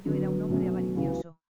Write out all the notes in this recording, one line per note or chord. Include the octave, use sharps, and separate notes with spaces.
D3 F#3 B3 D4
B2 F#3 A3 C#4
C#2 C#3 E3 B3 F#4